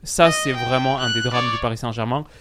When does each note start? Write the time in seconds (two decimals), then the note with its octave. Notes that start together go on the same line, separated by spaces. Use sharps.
0.23 D#5
0.56 G5
1.00 F#6
1.33 C#5 D5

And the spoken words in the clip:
Ça, c'est vraiment un des drames du Paris Saint-Germain.